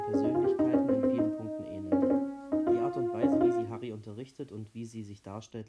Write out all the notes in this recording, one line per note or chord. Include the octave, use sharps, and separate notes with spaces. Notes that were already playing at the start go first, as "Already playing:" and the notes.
Already playing: G#4
C#4
D#4
F4
G4
D#4
C#4
C4
C4
D#4
C#4
C4
C#4
D#4
F4
C#4
D#4
F4